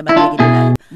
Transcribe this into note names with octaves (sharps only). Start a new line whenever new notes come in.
E4
D4 F4
B2 E4 G#4